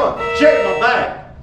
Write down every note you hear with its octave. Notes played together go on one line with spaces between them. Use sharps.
A#4 E5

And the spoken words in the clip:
to check my back.